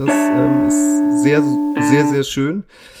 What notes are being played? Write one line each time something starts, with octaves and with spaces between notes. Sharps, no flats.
D4 C#5 E5
D3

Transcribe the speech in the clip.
Das ähm, ist sehr, sehr, sehr schön.